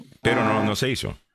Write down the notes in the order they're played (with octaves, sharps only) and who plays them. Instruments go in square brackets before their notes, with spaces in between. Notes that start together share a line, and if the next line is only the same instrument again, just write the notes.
[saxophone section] E2 A2 C3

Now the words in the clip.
pero no, no se hizo.